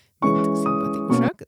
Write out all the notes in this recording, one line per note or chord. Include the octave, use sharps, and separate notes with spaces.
E3 G#3 C#4 C#6
D#6
B2 A#3 C#4 C#6